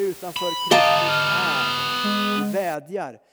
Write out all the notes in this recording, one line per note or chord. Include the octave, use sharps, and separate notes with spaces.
B5
B3 G4 D#5 F5 A5 A#5
F6
G#3